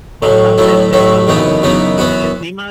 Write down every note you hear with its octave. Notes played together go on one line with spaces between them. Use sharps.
A1 A2 F#3
A1 A2 F#3 A3 E4
A1 A2 F#3 A3 E4
F#2 C#3 E3 B3 D#4
F#2 C#3 E3 B3 D#4
F#2 E3 B3 F#4